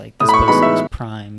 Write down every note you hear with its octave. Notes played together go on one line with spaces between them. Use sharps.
A2 D#6
B5
C#6
E3 G#3 B3 D#4 B5
E5